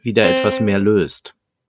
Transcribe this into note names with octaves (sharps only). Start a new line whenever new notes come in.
C4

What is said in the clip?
wieder etwas mehr löst.